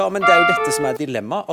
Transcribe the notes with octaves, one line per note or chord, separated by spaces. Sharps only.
F5 D6
A4